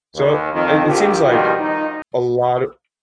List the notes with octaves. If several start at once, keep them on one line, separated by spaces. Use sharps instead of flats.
D#2
F2 D#3
A#1 G4
B2 D#3 F3 G3
D#4